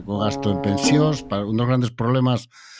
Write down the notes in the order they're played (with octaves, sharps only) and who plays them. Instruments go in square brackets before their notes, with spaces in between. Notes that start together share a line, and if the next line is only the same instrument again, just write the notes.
[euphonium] C#3
[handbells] C4 D4 A#4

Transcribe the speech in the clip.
mm. co gasto en pensións, para un dos grandes problemas